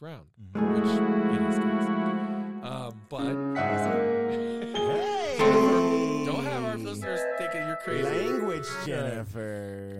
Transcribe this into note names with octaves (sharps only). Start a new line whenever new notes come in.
F3 G#3 A3 E4 F#4 G#4
C#3
G#2 E5 F#5 B6
A#3
G#4 G7
A3 C4
B4 C5 D#5 E5 G#5 A5
E5
F4 F#4 G#4 A4 B4 E5
C3 F#3 C#4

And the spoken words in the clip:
round, which it is, guys. Um, but Is it? Hey, Jennifer, don't have our listeners thinking you're crazy. Language, Jennifer.